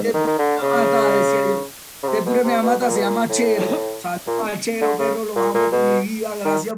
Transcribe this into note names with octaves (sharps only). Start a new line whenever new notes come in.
D#3
D#3
D3
C#3
C#3
C3
B2
C3
B2
B2
A#2
B2
A#2
A2
A#2
D3
C#3
A#2
A#2
B2
D#3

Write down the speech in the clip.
Este pure me mata, decía yo. Este pure me mata, se llama Chero. Saludos al Chero, perro, lo amo con mi vida. Gracias